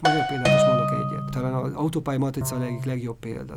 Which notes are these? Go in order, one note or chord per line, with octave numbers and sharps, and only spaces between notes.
F#5
C#3 G3 D#5
C3